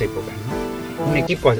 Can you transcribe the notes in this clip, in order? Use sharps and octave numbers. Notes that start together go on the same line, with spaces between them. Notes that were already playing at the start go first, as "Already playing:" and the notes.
A2
G3 B3 E4 A4
A2 E3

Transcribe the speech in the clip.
épocas, ¿no? Un equipo